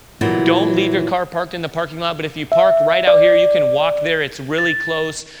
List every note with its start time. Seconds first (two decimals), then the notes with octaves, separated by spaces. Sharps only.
0.21 A#2 E3 F#3 G3 B3
2.52 E5
3.07 D5
4.58 A6